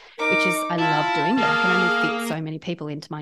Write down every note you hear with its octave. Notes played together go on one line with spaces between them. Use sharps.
D#4 A#4 D6
E4 F4 A5
A#3 G#4 F5